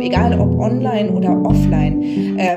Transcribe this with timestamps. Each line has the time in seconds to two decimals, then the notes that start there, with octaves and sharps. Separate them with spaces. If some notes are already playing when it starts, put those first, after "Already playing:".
Already playing: B3
0.16 F2 G#3
0.38 B2
0.60 G#3
0.83 A3
1.05 F#3
1.28 D4
1.49 G1 G2 D4
1.72 B3
1.94 D4
2.16 G3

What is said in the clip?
egal ob online oder offline, äh,